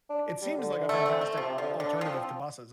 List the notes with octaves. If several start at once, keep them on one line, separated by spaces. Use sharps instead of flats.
D4
G3
D3
D3
A3
C4
A3
C3 F3
C3
D3 F3
D3 D4
F3 C4
C4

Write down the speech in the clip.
it seems like a fantastic alternative to buses.